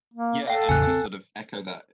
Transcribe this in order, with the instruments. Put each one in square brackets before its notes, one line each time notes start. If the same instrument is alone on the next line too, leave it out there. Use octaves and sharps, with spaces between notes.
[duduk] A#3
[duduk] A4 [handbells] F5 G5
[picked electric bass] A1 E2 C#3 [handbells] G#5 F#6
[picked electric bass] C4